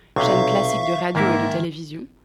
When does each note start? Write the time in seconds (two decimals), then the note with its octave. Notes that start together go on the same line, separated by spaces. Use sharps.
0.16 B1 C3 E5 F5 C#6
1.15 G#2 D#3 A#3 E4 E5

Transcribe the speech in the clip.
chaînes classiques de radio et de télévision,